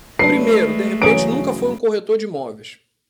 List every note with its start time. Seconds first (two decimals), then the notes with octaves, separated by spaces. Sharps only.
0.19 C3 F#3 G#3 A3 D4 B4 C7
1.02 G2 C#3 E3 F#3 C#4 G#4 D7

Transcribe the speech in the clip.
primeiro, de repente, nunca foi um corretor de imóveis.